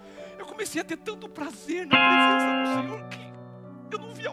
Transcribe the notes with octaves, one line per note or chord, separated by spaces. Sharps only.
C4 C5 F5 G#5